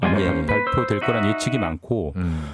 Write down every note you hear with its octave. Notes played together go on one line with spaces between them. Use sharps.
G3 G#3 F4 G#5
A#3 C#4 C5
B4
C5 E6
D#4 F#4 E5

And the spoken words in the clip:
아마 예, 발- 예. 발표될 거란 예측이 많고 음.